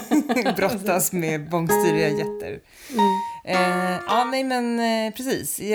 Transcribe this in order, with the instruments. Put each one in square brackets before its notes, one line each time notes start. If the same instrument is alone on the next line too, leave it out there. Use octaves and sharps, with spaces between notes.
[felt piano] G#3 A#5 [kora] G#4
[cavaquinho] A#5
F4 C#5 D5
A#4 D6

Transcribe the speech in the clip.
brottas med bångstyriga jätter. Mm. Eh, ja, nej men eh, precis.